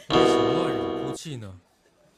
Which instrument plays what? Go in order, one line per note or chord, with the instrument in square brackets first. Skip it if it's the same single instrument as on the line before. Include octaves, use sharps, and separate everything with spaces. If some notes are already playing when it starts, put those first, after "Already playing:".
[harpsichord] C2 B2